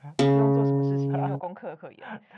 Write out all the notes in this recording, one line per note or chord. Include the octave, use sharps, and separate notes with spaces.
C#3